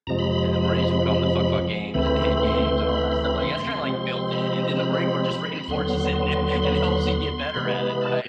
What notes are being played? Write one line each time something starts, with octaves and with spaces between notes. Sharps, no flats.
F2 C3 F3 G#3 A#5
B5
B5
B5
D2 C#3 E3 A3 C4 B5
B5
C6
B5
B5
C6
C3 F3 G#3 C4
B5
B5
A#5
A#5
B5
B5
D#2 D3 F#3 B3 C6
B5
C6
C3 E3 G#3 B3 B5
A5